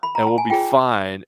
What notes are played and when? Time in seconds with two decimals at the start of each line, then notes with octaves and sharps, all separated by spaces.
0.03 B5
0.15 A#5
0.27 A5
0.38 G#5
0.50 F4 G#4 C5 G5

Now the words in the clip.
and we'll be fine.